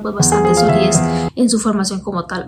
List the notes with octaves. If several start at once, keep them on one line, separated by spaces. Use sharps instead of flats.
E2
G#4
F3 G#4
F5
E2 E5
E2